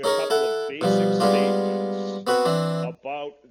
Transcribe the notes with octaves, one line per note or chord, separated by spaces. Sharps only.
C#4 D#4 G#4 A#4 C#5
E4 A4 F#5
B2 F3 G3
G3 G#3 B3 D4 F4
B3 C4 F#4 B4
E3 C4 D4